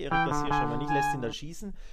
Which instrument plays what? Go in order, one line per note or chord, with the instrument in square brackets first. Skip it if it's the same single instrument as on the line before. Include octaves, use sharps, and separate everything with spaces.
[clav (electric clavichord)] E3 [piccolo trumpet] G5
[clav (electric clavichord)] D3
[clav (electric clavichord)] D3 [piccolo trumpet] G#5
[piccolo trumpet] G#5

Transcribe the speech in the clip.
Erika Garcia scheinbar nicht. Lässt ihn da schießen.